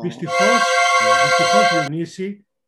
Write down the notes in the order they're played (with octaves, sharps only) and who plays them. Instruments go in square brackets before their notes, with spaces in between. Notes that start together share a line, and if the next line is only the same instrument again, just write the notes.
[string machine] C5 F5 C#6 G6 B6 C7